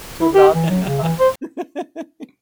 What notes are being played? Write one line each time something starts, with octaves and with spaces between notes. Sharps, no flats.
E4
G4
E3
F#3
C#3
E3
C5